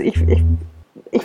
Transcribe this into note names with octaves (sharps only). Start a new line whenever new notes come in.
E2